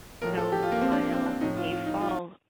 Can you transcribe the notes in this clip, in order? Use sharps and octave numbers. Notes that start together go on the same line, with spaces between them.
A2 F3 A#4
A4
G4
F4
A#3
C4
D4
A#3
C4
D4
A2 F3 D#4
F4
F4
D#4
F4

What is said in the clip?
So while a fall